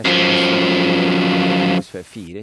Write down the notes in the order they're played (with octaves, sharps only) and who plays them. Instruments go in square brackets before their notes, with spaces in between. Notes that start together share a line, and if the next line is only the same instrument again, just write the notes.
[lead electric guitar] F#2 F3